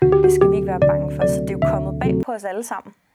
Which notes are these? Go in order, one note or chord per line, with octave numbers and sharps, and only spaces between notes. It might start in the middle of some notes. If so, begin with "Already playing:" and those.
D2 F#4
G4
F#4
C3 F#3 A3 G4
D2 D5
C3 F#3 A3 D5
D2 E5
C3 F#3 A3